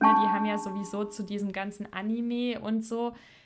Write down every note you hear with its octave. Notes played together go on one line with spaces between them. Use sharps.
C#4 D4 A5 C#6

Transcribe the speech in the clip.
ne, die haben ja sowieso zu diesem ganzen Anime und so